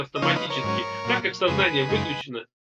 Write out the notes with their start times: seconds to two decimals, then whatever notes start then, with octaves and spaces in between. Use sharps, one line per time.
0.16 D#5
0.22 C#3 F3 A#3 D#4 C#5 F5
0.36 B4 D#5
0.50 A#4 C#5
0.64 G#2 F#3 C#4
1.05 A#2 F#3 A#3
1.47 F2 C#3 G#3 G#4 B4
1.89 F#2 C#3 G#3 D#4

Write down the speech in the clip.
автоматически. Так как сознание выключено,